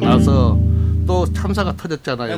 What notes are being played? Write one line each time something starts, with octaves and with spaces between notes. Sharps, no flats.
E2 A2 D3 G3